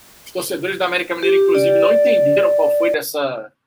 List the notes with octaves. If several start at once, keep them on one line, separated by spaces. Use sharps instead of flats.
G4
D5